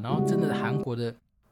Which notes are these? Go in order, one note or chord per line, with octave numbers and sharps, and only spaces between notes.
C#3 G3 G#3 B3 E4 F#4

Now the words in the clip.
然后真的韩国的